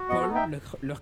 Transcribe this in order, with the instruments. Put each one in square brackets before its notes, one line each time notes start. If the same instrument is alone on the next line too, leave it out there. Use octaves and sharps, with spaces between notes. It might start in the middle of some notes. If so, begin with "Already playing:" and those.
Already playing: [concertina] F#4
B3 D#5 F#5
A4
D#4
E5 G5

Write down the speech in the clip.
Paul, leur,